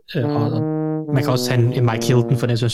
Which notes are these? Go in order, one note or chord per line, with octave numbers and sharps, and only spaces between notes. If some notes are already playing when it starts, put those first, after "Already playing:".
D3
D#3
D3
B2
B2
A#2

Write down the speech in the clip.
øh, og, man kan også tage en, en Mike Hilton for den sags